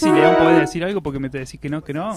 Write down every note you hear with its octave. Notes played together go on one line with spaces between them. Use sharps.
D#4 E4 F#4 A#4 F#5